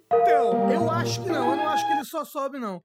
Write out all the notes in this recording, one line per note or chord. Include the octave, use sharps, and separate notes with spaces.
A#4 F5
G3 A#3
A#2
E4 G4
G#5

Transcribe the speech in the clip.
Então, eu acho que não. Eu não acho que ele só sobe, não.